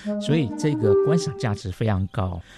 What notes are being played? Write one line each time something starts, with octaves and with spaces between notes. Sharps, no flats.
G#3
A#3
D4
D4
D#4
G4